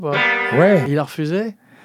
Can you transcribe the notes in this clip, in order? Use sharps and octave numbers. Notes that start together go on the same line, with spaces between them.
G3 A#3 B3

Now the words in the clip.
pas? Et Ouais, il a refusé